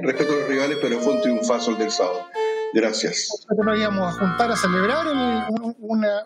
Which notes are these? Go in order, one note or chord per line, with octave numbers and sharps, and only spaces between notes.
D5
C#6
D#5
F4
A4
A#1 D6 F#6 A6
F#4 C6 C#6 E6 F6
G4 D#6 G#6 C7
E2 C5 F#5 G7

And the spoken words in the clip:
respeto a los rivales, pero fue un triunfazo el del sábado. Gracias. Nos íbamos a juntar a celebrar el, una,